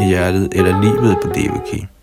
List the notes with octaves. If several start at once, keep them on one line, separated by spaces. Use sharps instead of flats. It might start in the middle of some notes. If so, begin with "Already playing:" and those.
Already playing: F#4
G#4
A4
G#4
A4
G#4
F#4
G#4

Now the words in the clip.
i hjertet eller livet på Devaki.